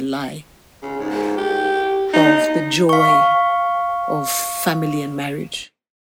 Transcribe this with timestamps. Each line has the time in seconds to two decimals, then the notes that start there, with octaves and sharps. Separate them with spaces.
0.82 C#3
1.00 G#2
1.37 G4
2.13 D#4
2.89 F5 C#6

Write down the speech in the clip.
lie of the joy of family and marriage.